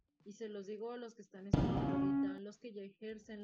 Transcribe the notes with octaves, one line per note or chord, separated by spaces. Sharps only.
C3
A#2
C#3
C#4